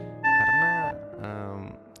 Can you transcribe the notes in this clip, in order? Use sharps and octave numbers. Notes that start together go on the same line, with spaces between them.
A5